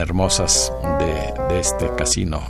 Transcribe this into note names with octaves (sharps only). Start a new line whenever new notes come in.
G3
C3
C#4
G#2
C4
G3
B2